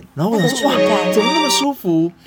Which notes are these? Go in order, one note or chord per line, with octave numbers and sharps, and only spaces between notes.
A#6
F#3 D#4 G#4 C#5 D#5
G4 A#5 D6